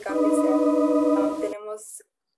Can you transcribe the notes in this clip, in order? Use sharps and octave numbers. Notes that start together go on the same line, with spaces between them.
D4 D#4 B4 D#5